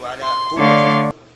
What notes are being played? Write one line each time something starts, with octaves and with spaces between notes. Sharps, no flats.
C6
D3 A3 C#5 D5 F5 C6